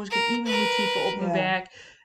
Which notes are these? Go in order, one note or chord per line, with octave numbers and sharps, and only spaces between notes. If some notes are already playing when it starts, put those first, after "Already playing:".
A#4
A#4 B4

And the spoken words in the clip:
als ik een e-mail moet typen op mijn werk.